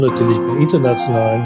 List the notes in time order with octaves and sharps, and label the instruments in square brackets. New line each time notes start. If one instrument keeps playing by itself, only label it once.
[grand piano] A#2 F3 C4 F4 [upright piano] C6
[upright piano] C6
A#5
G5
F5
G#5
G5